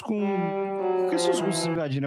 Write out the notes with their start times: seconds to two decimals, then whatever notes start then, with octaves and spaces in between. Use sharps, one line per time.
0.19 G3
0.79 F#3
1.09 F3
1.38 E3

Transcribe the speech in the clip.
com. Porque se os russos invadirem